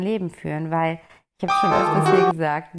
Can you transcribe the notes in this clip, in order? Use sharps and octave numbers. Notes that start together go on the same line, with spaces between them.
G5 D6 D#6
G#3 F4 A4
D#3 E3
F#4 G4 C#6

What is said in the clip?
Leben führen, weil ich habe es schon öfters hier gesagt,